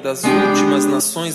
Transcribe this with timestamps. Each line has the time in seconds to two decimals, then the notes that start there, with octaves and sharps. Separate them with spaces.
0.23 G#3 B3 D4 G4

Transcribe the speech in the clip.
das últimas nações